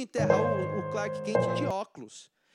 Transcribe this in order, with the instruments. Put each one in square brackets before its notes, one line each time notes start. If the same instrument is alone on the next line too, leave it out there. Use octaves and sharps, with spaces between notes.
[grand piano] G#2 D#3 C#5
C5
C#5
A#2 F3 C5